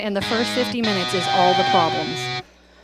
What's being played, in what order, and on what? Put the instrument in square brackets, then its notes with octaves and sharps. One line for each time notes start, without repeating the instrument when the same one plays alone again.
[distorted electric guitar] G#2 G#3
F#4 D#5
[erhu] G5